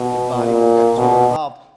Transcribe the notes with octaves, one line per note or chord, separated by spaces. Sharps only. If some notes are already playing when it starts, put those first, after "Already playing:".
Already playing: B2
A#2
B2